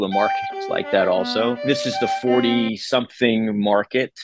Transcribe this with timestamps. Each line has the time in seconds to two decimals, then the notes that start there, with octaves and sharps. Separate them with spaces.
0.12 G5
0.53 G4
0.85 D4
1.17 B3
1.58 D5
1.95 G5
2.28 C4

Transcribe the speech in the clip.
The market is like like that also. This is the 40 something market.